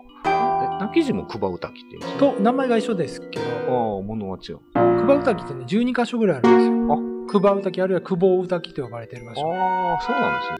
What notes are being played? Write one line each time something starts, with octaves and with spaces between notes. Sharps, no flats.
E2 G4 G5
E3 F3 B3 C#4 F4 A#4
F#2 D#3 B3 A#4 B4 G5
A#1 A#2
A#3 F#4
F#5 A#5
B4 F5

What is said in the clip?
うんえ、泣き地も久保田木って言います？よね。と、名前が一緒ですけどあ、あ、物は違う。クバウタキってね、12箇所ぐらいあるんですよ。あクバウタキ、あるいはクボウタキと呼ばれてる場所。ああ、そうなんですね。